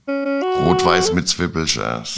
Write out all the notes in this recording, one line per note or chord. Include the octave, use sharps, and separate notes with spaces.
C#4
C#4
F#4
A4